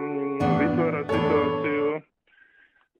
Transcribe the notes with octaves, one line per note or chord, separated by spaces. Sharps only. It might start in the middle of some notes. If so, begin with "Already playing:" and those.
Already playing: F#4 A4
A2 E3 B3 D4 D5 F#5
A2 E3 B3 D4 A4 C#5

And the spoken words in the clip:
vytvára situáciu, e,